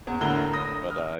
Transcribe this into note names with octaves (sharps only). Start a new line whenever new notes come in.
E2
D2 A2 D3 A#4 A#5 G7
B5 D#6 A#6
F6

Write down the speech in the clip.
but but uh,